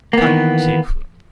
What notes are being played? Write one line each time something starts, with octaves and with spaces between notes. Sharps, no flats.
D#3 E3 A#3 B3